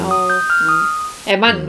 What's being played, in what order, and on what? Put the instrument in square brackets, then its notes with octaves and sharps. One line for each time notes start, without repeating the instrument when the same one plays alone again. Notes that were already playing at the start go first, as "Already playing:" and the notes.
[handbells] D#6
G6
F6
D#6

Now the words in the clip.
auch. Ne? Äh, Mann, mhm.